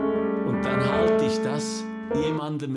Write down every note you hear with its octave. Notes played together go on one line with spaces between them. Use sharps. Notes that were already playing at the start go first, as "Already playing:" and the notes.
Already playing: G#3 A3 C#4
G3
G3
G3
G#3
A3
A#3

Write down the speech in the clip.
Und dann halte ich das jemandem